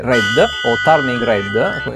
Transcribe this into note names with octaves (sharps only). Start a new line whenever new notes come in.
D#6 F#6 B6 F#7 G7